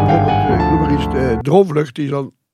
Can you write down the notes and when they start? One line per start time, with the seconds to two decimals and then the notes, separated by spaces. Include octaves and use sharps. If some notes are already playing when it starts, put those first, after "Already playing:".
Already playing: G#1 G2 D#3 G#3 F#5 G#5
0.08 F5 G5
0.28 F#5 G#5
0.49 D2 D3 F3
0.60 A5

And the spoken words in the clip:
Bijvoorbeeld, ik noem maar iets, de droomvlucht, die is dan